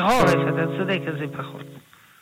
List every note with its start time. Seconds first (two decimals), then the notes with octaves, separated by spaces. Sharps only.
0.20 C#3 E3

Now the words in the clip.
חורף, אתה צודק, אז זה פחות.